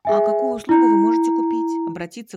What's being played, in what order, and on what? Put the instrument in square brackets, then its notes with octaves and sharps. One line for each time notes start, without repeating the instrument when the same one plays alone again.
[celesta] G#4 E5 G#5
E4 A#5